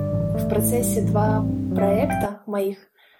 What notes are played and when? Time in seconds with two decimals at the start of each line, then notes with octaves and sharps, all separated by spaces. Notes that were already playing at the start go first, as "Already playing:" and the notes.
Already playing: G2 D3 D5
0.12 A1
0.35 A3
0.57 A2
0.81 G3
1.03 A1
1.27 C4
1.49 G2
1.71 F#3
1.79 E5
1.94 A1
2.10 G5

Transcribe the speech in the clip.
в процессе два проекта моих.